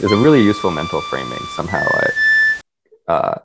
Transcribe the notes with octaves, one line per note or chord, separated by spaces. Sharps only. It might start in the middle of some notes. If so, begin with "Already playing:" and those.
C6
D6
B6
A6
A6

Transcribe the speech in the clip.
it's a really useful mental framing somehow. I uh,